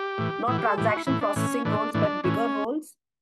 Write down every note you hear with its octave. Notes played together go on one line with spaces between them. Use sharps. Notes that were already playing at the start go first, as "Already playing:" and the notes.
Already playing: G4
A2 E3
A2 E3 E4
G4
A4
A2 E3 G4
F#4
E4
A2 E3 E4
D4
A2 E3 C#4
A2 E3 D4
A2 E3 D4
A2 E3 C#4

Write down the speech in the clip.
not transaction processing roles but bigger roles,